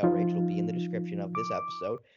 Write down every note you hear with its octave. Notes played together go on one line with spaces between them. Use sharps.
F3 D#4 F4
D6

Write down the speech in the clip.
outrage, it'll be in the description of this episode.